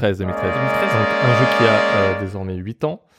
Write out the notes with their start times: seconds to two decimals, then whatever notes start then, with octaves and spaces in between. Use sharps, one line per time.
0.23 G#3 A#3 C#4 D5 D#5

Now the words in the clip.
2013, 2013. 2013 Donc un jeu qui a euh, désormais 8 ans.